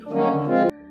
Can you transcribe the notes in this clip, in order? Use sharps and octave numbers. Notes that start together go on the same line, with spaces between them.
D#3 F#3 A#3 C#4
D3
F3 G#3 C4 F4